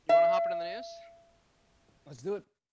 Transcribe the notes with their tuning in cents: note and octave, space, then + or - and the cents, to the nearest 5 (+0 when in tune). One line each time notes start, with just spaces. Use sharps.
E5 +40